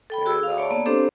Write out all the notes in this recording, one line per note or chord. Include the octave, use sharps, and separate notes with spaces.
A4 G5 B5
F#4 G#4 E6
F5
C#5 D5 A5
A#3 B3
C4 D4 G4 A4 C5